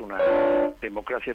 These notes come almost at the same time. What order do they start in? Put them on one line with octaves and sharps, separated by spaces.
C#5 B4 F4 D4 D#5